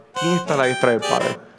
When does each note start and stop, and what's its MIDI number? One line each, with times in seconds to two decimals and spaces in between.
0.16 0.41 72
0.16 0.41 78
0.46 0.57 57
0.46 0.57 61
0.62 0.92 79
1.02 1.19 67
1.02 1.19 68
1.02 1.19 74
1.20 1.32 55
1.20 1.32 60
1.20 1.32 64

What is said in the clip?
¿Quién está a la diestra del Padre?